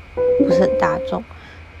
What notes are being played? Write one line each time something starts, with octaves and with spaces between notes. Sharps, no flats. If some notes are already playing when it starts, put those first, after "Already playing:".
B4
B4
C#4
C5